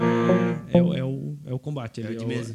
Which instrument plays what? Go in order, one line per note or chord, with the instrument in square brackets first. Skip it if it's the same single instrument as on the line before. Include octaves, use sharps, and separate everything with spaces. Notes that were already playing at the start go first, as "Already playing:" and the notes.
Already playing: [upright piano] A#2 F3 A#3
[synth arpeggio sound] F#3
F3